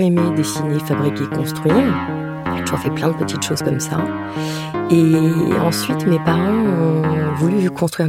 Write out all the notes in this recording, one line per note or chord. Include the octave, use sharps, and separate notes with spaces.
G#2 D#4
D#3
G#2
D#3
F2 C#4
D#3
F2
D#3
G2
D#3
G2 D#4
D#3
G#2 F4
D#3
G#2
D#3
F2 G4
C#3
F2
C#3